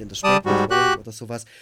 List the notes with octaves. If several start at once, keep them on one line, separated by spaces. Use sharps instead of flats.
G3 D5 A5 D#6
G#2 G3 F#4
F#4 G4 F#6